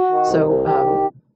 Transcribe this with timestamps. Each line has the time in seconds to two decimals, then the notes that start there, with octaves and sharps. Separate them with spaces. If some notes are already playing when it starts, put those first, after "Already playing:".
Already playing: F#4
0.11 D#3
0.29 C2
0.48 C2
0.66 C2 G4
0.85 D#3